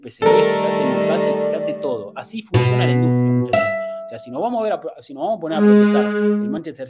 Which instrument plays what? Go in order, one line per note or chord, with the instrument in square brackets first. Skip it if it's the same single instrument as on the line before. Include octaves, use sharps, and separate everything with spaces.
[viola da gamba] D#3 G3 A3 [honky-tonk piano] A4 A#4 [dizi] D5
[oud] B2
E5
[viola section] G#3